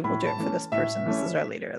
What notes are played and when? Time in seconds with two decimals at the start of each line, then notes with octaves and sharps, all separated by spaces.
0.04 A2 B5
0.27 A5
0.38 E3 A3 C#4
0.72 A2 E5
1.05 E3 A3 C#4